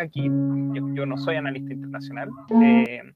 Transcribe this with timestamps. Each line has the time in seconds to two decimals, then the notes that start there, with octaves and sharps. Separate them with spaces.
0.16 C#3 C#4
2.51 A#3 A4